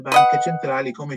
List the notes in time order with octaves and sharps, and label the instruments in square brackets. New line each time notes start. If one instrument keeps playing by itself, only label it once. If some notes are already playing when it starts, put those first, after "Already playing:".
[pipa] B4 D#5 F#5